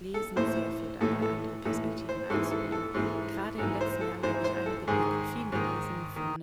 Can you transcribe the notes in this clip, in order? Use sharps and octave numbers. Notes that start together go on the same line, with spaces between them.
A4
A2 E3 C5
A2 E3 A4
A4
A2 E3 A4
C5
G#2 E3 A4
A4
A4
G#2 E3
G#2 E3 A4
C5
A4
G#2 E3 C5
C5
A4
G#2 D#3 G#4
G#2 D#3
D#3